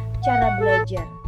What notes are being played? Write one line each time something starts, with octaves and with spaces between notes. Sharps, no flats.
F#5
A4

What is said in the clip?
cara belajar